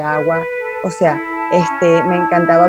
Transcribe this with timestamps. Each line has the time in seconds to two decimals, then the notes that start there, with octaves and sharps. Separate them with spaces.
0.08 B4
0.33 B4
0.58 A4
0.82 A4
1.07 E4
1.32 A5
1.57 C#4
1.81 A5
2.06 E4
2.31 E4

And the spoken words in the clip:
agua, o sea, este, me encantaba